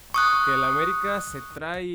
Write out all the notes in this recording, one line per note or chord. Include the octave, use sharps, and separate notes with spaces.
C#6 D#6 F#6